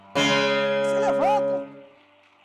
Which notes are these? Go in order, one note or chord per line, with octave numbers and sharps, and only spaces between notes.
C#3 G#3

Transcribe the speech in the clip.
Se levanta.